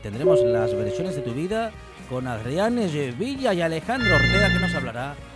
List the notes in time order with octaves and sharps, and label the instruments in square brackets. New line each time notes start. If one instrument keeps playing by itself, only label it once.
[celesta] F#4 D5
[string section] A#1 [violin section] F6 A6 C7